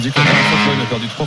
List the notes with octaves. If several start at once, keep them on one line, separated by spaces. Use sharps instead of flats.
D3
E2
G#2